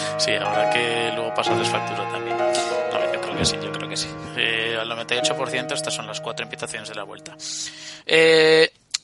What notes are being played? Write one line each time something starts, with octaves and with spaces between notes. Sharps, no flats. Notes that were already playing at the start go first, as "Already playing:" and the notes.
Already playing: G#2 D#3 D#5 F#5
G#5
D#5 F#5
A#2 F3 F5 G#5
F5
D#5 F#5
F5
B4 D#5
D#5
C#5 F5
G#2 D#3
D#3 D#5 F#5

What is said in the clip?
Sí, habrá que luego pasarles factura también. No, yo creo que sí, yo creo que sí. Eh, al 98% estas son las cuatro invitaciones de la vuelta. Eh,